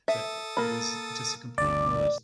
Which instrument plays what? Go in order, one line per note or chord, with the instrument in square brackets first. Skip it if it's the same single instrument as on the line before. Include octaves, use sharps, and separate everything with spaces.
[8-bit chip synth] A4 D#6 A6 [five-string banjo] E5
[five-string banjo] A#3 B5
[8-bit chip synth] G1 D2 [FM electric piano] D5